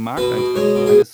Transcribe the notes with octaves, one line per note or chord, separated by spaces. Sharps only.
B2 B4
B2
G#3 C#5
B2
G#4